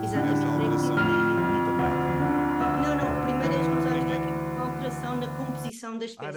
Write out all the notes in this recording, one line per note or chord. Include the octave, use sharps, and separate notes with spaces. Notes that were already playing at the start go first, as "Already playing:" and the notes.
Already playing: A2 G3
D3
F2
F2 F6
F2
D2
D3
D2 E6
D2
E3